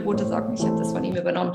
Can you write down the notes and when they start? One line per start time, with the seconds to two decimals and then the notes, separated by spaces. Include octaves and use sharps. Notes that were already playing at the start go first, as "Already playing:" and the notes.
Already playing: E3 A3 C4
0.13 A2 C5
0.60 E3 A3 C4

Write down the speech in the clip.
bunte Socken. Ich habe das von ihm übernommen.